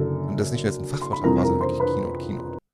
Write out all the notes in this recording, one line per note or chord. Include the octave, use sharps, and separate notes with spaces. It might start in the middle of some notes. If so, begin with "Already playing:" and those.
Already playing: F#1 F#2 D3 A4
C6
B5
F2 C3 E3 G3 A#4 A#5
A#4 A#5
C5 C6
B4 B5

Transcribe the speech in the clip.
Und das nicht nur jetzt ein Fachvortrag war, sondern wirklich Keynote, Keynote.